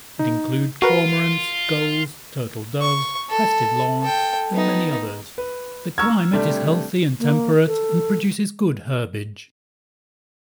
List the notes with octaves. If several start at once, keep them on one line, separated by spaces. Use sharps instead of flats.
D#4
F4 F#4 A#4 B4
C#6
A4
A4 G5
B3 D#4
B4
A#5 C#6 E6 F6 G#6
C3 G3 A3 C4 D4
A#3
A4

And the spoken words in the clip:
and include cormorants, gulls, turtle doves, crested larks, and many others. The climate is healthy and temperate and produces good herbage.